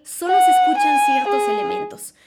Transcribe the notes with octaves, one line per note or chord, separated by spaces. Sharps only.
F#5
G#5
G#4